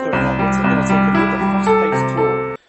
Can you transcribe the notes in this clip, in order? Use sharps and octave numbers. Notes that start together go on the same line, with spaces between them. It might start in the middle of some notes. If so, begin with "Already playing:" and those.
Already playing: C4
C2
G3
C2
G3
E4
G3
A4
C3
A4